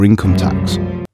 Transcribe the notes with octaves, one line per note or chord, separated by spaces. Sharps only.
C2 F#2 A2 E3 G3
F3